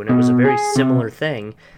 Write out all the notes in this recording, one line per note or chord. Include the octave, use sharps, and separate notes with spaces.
B2
G#4
C3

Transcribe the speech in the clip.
And it was a very similar thing